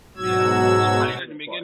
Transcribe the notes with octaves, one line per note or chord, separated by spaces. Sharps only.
G#2 B2 F#3 F#4 E6 G#6